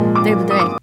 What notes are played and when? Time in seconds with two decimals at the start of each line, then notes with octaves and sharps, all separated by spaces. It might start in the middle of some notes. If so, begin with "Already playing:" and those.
Already playing: A#2 F3 G#3
0.15 D6
0.50 D#6
0.59 D6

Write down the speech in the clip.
对不对？